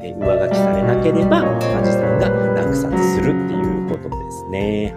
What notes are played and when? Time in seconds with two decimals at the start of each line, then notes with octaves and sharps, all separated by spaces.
0.21 B2 D5 E5
0.51 G3
0.82 B2
1.13 G3
1.42 A#2 C#5 D#5
1.62 C#5 D#5
1.73 G3
1.82 C5 D5
2.02 A#2 B4 C#5
2.22 B4
2.32 G3
2.43 B4
2.63 C#3
2.92 F#3
3.23 C#3
3.53 F#3